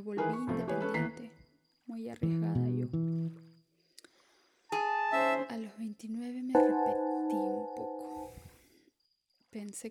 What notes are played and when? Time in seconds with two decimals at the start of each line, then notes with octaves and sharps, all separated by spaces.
0.17 D#3 E3 G#4 A#4 B4
0.33 C#6
0.47 C2 C3 F3 A3
0.67 E3 G4 G#4 B4 C#5
0.80 C#4 A4 B4
0.94 D#2 E3 B3 A#5 B6 C7
2.23 E3
2.55 B2
2.93 E3
4.72 G#4 A5
5.12 C#4 C5 E5
6.55 D#4 B4 C5 F#5 G#5 A5